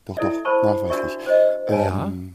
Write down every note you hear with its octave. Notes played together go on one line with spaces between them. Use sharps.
E4 A4 D5 E5
A#4 C5 A5 B5 C#6
D4 F#4 A#4 D5 E5 C#6
C5 D#5
C#5 G#5 A5